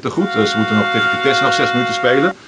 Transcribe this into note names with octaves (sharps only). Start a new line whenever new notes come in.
F#4 F5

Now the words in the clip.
te goed. Ze moeten nog tegen Vitesse nog zes minuten spelen.